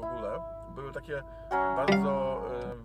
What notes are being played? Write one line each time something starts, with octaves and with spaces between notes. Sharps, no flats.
E4
F#3 C#4 F#4
G3 F5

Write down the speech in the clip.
ogóle, były takie bardzo yy,